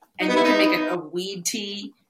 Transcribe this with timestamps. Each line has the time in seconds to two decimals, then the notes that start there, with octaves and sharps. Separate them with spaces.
0.20 D#4
0.28 B3
0.36 E4
0.44 D#4